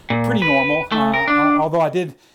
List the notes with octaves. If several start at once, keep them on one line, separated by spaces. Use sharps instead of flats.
A#2
B4
A3
A#4
D4